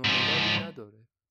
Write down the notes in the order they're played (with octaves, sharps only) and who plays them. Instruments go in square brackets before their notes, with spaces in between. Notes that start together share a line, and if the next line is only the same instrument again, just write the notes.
[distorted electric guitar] G#2 F3